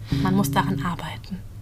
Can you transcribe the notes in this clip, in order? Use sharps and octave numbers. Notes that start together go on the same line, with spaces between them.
E2 C3 D#3 C#4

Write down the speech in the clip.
Man muss daran arbeiten.